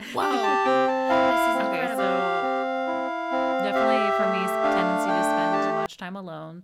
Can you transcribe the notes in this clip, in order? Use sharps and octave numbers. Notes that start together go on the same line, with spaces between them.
G4 D6
A5
C4 G5
A5
E4 F5
C4
G4 F5
C4
E4
C4
G4 E5
A3
D4 F5
A3 G5
G4 A5